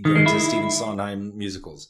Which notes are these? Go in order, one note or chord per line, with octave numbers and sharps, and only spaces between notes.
D#3
G#3
E4